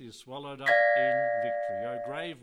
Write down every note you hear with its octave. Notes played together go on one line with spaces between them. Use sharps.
D5 F5 G#6 A#6 B6